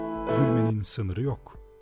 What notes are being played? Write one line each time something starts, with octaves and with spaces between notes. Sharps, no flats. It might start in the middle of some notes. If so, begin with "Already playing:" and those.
Already playing: E3 A3 E4 B4
E3 A3 E4 B4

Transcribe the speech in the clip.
Gülmenin sınırı yok.